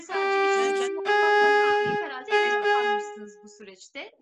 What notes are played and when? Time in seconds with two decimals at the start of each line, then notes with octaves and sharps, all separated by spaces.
0.11 G4
1.06 G#4
2.31 G#4
2.63 G#4